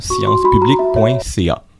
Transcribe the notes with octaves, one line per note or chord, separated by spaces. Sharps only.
F#4 C#6
F#4 C6
F#4 B5
F#4 A#5
F#4 E5
C#5 E5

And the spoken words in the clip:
sciencepublique.ca.